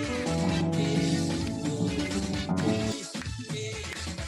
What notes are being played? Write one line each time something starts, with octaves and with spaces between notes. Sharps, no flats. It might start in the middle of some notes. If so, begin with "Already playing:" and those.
Already playing: D4
B3
E3
F#2
E3
C#3
F#2
F#1
C#4
A3
D3
F#2
D4
G3
D3
F#2
A2